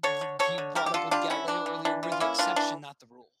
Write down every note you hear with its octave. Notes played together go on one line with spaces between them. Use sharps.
D3 A4 C#5
D3
D3 A4 C#5
D3
G3 G4 A#4
G4
D3 F4 A4
G3 D4 F4
D3 C#4 E4
E3 D4
E3
E3 D4
E3
F4
A#3 C#4 E4
E3 D4 F4
E3 D4